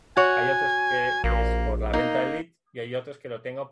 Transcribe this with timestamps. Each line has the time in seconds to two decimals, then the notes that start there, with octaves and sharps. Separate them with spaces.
0.17 F#4 C#5 G#5
1.24 A#1 A#3
1.93 A#3 D#4